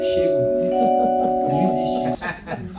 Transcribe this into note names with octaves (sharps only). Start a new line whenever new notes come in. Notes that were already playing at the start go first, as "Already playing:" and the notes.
Already playing: F#4 C#5 E5
D4
B3
B3 D5 F#5
F#4
D4
B3 E5 G#5
B3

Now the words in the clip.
e chego. Não existe isso.